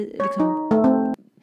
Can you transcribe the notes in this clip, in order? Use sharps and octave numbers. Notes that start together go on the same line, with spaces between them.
C#5
D#4
A3
C4